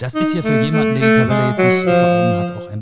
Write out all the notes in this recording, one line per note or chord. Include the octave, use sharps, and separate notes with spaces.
D#4
A3
A3
A3
G#3
F#3
F3